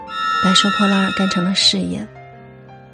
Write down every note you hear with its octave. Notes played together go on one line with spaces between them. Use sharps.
E6 F6 A6 A#6